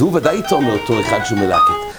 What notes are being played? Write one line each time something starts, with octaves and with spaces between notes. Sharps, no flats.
E5
G5
D#4
A#4
A#4
E4
F#5
F#4
D#6
G#4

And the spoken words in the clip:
הוא ודאי תומר אותו אחד שהוא מלקט.